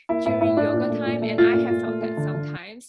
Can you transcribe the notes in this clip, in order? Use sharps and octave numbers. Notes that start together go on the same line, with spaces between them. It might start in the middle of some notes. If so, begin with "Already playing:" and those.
A#3 E4
A2 E4
A2 E4
A2 D4
A#2
A3
A#2
A3
A3 F4
A#2
A#2
A3
A3
D3
D3